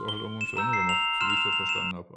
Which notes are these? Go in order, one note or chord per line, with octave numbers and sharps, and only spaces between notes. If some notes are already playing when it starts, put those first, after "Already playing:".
Already playing: C6 F6
G7
E7
A#5 E6 G6 E7
C7
F7
C6 F6 E7
F7
E7
F7
E7